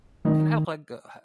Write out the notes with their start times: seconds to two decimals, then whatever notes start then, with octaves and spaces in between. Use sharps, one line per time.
0.25 D#3 D#4